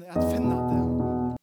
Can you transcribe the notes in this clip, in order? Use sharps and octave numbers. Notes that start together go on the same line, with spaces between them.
E2 D#5
B2
E2
B2